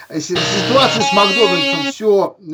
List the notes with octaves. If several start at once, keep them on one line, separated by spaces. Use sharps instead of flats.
B1 D#3
C#3 D#4
C#4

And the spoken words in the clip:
ситуации с Макдональдсом все